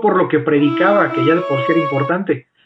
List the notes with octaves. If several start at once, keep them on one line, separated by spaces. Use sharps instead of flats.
E4
E4
C#5